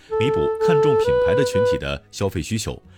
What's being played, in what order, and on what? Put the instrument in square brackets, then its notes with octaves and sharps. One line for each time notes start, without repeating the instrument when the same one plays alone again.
[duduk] A4
A4
B4
B4